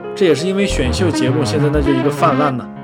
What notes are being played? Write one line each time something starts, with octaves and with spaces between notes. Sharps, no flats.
E1
D#2
G#2
D#4
B2
G#2
C#3
C2
E4
D3
C#3
C4